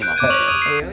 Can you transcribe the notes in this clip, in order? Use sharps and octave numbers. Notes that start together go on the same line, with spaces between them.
F#6 G6 D7
D6 F#6 G#6 D#7
C#6 F6 F7 F#7
D#6 G#6 D#7
C7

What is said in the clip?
in my past. Hell